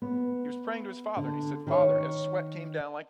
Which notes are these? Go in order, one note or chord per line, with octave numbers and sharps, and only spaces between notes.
B3
D3
D#3 C#5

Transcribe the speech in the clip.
he was praying to his Father, and he said, Father, as sweat came down like